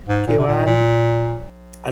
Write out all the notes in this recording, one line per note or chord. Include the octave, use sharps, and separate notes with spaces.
G#2
A#2
C3
A#2
A#2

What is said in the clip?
que van a